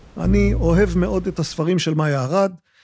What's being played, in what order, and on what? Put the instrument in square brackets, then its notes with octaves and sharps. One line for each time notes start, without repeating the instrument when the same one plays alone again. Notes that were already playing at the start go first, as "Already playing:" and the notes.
[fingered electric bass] A#1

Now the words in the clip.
אני אוהב מאוד את הספרים של מאיה ארד,